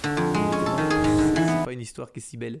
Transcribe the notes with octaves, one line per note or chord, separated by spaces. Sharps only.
D3
F2
G#3
C#4
A4
D#3
G#4
G#2
D3
E3
B3